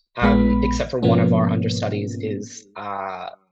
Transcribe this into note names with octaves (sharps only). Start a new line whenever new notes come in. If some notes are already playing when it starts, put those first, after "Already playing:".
A#1 G#3 B3 B5
G#2 B2 F3 A#3 B3 C#4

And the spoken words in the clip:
um, except for one of our understudies, is uh,